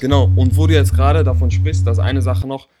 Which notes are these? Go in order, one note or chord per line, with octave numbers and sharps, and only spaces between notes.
F#2
F#2
E2
F#2
E2
F#2
F#2
F#2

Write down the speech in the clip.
Genau. Und wo du jetzt gerade davon sprichst, da ist eine Sache noch.